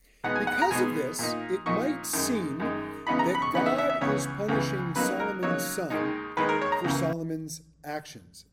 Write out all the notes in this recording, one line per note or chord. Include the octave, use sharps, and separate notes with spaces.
B2 G#3 B3 D#4 F#5
G#5
F#5
A#5
B2 G#3 B3 D#4 G#5
A#2 A#3 D#4
A#2 A#3 D#4 C#6
F#2 D#3 G#3 D#4
F#2 D#3 G#3 D#4
C#3 E3 B3 D#4 B5
A#5
B5
C#6
C#3 E3 B3 D#4 B5
E5
E5
E5
C#2 C#3 E3 B3 C#5
C#2 C#3 E3 B3
C#3 F#3 A#3 D#4 B4
A#4
C#3 F#3 A#3 D#4 C#5
D#2 D#3 G#3 D#4
D#2 D#3 G#3 D#4 B4
A#4
C#5
A#5
C#2 C#3 E3 A#3